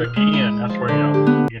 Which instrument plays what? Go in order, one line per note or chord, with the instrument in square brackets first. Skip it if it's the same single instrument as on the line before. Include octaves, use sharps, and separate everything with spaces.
[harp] F6
G#3
E4
F3
D3
G4
B3